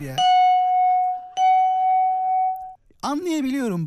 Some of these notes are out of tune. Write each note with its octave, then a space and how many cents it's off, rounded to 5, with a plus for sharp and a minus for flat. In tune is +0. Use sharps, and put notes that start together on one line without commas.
F#5 -15
F#5 +20